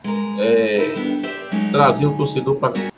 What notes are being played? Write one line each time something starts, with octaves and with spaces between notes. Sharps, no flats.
G#3 A#4
D#4 E4 A4 A#4
G3 B3 D4
G4 C5 D5 E5
F#3 G#3 A3 C#4 D#4
G3 C#4 F#4 G#4 A#4 E5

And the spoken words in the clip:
é, trazer o torcedor para